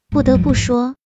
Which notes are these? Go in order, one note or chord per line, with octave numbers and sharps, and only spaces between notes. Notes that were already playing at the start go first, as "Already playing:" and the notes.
G#2
G2
F2
G#2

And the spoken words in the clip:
不得不说。